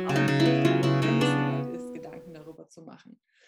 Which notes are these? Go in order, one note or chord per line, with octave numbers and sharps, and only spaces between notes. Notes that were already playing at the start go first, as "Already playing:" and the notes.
Already playing: F#3
C#3
D#4
C#3
E4
B3
F#3 F4
C#3 E4
C#3 D#4
B3 D4